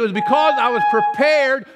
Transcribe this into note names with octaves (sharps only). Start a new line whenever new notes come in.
G#5